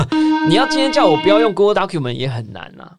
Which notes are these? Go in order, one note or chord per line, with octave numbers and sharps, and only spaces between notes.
D#4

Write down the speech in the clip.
你要今天叫我不要用 Google Document 也很难啊。